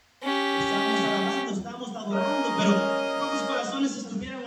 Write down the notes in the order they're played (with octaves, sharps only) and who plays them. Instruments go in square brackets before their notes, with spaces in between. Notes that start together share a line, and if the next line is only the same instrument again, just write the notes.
[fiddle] C#4 G4
[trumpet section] A#3 D#5 [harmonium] C#4 A#4